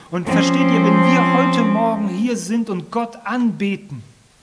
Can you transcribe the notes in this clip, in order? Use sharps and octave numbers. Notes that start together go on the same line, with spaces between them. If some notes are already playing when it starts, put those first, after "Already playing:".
F3 C4 C#4